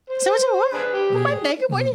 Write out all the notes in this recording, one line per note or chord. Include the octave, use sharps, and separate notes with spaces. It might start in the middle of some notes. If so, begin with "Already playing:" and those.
C5
D4 G#4 B4
G4
G#4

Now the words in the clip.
Saya macam wah. Kau pandai ke buat ni?